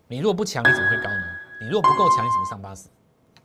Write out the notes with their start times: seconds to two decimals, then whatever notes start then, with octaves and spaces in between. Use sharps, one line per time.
0.65 G#6
1.84 C6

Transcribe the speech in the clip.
你如果不强，你怎么会高呢？你如果不够强，你怎么上八十？